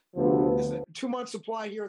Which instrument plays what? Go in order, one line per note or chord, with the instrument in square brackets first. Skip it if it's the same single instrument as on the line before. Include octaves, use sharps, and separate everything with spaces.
[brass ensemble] D2 C3 F3 B3